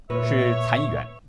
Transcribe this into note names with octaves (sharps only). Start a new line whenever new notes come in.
A#2 B4 C#5 E5